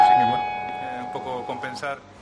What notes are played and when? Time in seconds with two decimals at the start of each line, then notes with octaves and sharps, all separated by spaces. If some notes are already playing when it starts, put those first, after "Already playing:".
Already playing: F#5 G#5